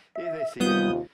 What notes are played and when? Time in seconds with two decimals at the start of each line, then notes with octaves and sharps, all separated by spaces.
0.16 E5
0.60 D#2 C3 G3 B3 F4 D#6 G6